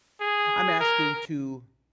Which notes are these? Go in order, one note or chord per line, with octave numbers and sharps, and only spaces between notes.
G#4
A#4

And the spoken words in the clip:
I'm asking to